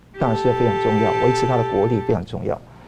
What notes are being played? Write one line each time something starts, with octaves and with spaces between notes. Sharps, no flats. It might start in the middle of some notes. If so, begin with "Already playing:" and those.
G4 A4